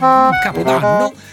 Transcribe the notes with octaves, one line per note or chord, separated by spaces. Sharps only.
C4
F#5
E2
C3
G#3